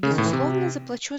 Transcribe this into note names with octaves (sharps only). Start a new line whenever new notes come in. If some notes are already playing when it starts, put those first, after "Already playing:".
C#3
D#3
A2
E3
C3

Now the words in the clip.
безусловно, заплачу